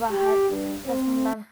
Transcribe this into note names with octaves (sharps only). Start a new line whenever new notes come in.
G4
G2
C4